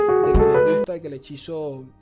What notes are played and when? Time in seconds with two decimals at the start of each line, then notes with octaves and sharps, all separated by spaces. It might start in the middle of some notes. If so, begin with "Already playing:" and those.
Already playing: G#4
0.08 F#4
0.23 F#4
0.34 G#3 A4
0.54 B4